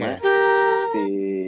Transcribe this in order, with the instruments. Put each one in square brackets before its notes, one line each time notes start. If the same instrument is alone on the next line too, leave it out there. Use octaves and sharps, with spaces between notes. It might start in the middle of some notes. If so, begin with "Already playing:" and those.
[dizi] G4 [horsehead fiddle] A#4 A#5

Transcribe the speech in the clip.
Cuma si